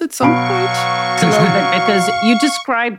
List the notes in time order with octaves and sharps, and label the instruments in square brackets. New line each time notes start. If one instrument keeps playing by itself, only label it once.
[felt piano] B2 B5 D7 [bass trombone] F#3 [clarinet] F5 [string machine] C#6